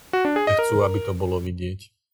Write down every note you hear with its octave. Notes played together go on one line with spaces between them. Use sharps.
F#4
D4
G#4
D#5
A#4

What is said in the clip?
že chcú, aby to bolo vidieť.